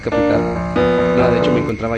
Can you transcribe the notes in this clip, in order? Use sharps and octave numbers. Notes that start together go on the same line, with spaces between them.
A#3 D4
A#1
A#1
A#1 B3
A#1
A#1
D3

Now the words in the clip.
capital. No, de hecho me encontraba